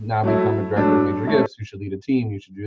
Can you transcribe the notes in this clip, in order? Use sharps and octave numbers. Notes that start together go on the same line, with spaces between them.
F#3 A3 E4
A2 F#3 A3 D4
A3 C#4 E4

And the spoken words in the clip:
now become a director of major gifts, you should lead a team, you should do